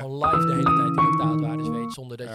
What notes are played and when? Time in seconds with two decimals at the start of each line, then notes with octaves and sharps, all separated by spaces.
0.24 D#6
0.33 E3 E6
0.55 C#3
0.66 D#6
0.77 E3
0.98 D#3 C#6
1.21 D#3
1.42 D#3
1.64 A#3